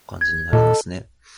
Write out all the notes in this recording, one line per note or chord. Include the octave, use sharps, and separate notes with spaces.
G#6
A#2 A4 D#5